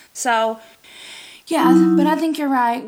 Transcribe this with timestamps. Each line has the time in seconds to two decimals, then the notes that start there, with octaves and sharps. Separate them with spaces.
1.57 D#4
1.60 E4
1.63 F#3